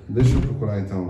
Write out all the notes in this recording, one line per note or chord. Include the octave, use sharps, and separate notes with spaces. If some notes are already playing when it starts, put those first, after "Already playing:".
B2
D3
E2
F3
C#3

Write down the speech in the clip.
Deixa eu procurar então.